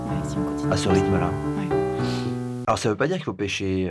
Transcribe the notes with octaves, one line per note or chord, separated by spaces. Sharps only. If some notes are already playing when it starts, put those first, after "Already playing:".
Already playing: B1
D2
D3
D3
D2 G4
D2
D3
B1 G4
B2
B2